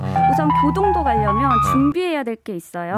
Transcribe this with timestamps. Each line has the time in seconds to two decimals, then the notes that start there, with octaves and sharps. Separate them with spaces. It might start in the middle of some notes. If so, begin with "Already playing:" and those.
Already playing: C3
0.16 E3 G5
0.33 A5
0.50 D2 B5
0.83 D2 G#5
1.06 G#5
1.17 C#3
1.27 C#6
1.51 C#2 D#6
1.67 D6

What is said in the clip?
어. 우선 교동도 가려면 네. 준비해야 될 게 있어요.